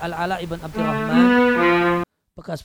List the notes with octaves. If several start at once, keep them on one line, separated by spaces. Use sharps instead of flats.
A3
B3
F3